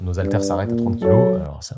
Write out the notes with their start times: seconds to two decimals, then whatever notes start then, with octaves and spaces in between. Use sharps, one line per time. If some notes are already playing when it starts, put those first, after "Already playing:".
0.22 G2
0.65 A#2
1.02 F#3 A4 C#5